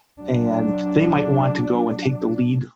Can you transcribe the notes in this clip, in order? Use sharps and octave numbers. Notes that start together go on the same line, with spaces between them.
F#3 D4